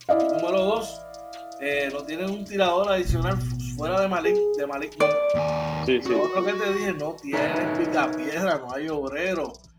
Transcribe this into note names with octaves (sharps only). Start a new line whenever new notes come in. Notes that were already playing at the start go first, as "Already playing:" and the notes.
E4 D5 D#5 F5
A1 B2
G#4
D5
D#2 G#5
F#4
D#4 A#4 B4 C#5 D#5 E5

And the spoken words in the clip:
y número dos, eh, no tienen un tirador adicional fuera de Malik, de Malik Monk. Sí, sí. Lo otro que te dije, no tienen picapiedra, no hay obrero.